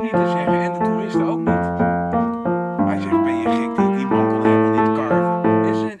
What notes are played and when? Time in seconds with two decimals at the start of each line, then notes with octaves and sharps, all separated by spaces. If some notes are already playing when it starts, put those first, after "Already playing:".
Already playing: A3
0.14 F3
0.47 F3
0.80 A3
1.14 E3
1.47 F2
1.80 F2
2.13 A#3
2.45 F3
2.79 G2
3.12 E4
3.46 A#3
3.78 G3
4.11 A2
4.45 A2
4.78 A3
5.10 F3
5.44 A2